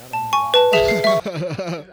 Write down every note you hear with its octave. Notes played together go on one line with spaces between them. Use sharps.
A5
G#5 C#6
B4 A5
G#4 E5 E7 F7
C7
E5 C#6